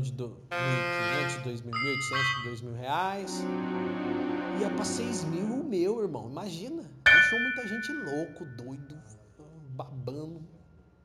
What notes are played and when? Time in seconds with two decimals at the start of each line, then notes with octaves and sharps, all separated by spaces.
0.52 F3
1.73 D#6 E6 C7
2.13 C#6 E6 G6 B6 F#7 G7
3.20 F#3 C4 D4 D#4 F4 F#4
7.06 F#6 A6 C#7 D7 G7